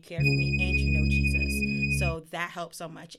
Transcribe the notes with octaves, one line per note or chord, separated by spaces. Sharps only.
C#2 D#7